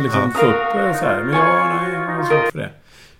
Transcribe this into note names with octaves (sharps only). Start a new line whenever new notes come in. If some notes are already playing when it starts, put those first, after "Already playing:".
Already playing: F#4
A#4 F5 A#5 D#6
F4
D#4
F4
C#5 G#5 C#6
F#4
F4
D#4
F4
A#4 D#5 A#5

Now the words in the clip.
liksom Ja. få upp eh, så här. Men jag, nej, jag har svårt för det.